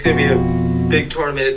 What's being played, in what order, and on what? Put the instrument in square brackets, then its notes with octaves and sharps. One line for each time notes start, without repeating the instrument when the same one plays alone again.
[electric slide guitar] F2 B2 F#4